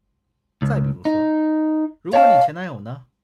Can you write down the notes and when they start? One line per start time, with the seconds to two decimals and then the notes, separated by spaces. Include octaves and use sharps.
0.62 C#2
1.05 D#4
2.13 C#5 D#5 F5 A5